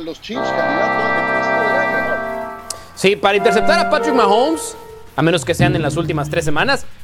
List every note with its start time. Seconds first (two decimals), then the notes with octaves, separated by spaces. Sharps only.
0.35 C2 A3 A#3 G4 E5
3.36 G3 F5
3.91 A4 A#4
5.59 D3 D#4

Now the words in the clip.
los Chiefs, candidato a defensivo del año, Mau. Sí, para interceptar a Patrick Mahomes, a menos que sean en las últimas tres semanas,